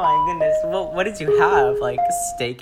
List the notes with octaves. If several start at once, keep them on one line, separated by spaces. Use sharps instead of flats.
B5
D#5
G#4
G#4
F5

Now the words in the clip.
my goodness. Well, what did you have? Like steak